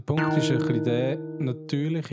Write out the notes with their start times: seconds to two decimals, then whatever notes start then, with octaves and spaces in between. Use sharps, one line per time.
0.17 D#3 D#4 E4 F#6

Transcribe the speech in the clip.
Punkt ist ein bisschen der, natürlich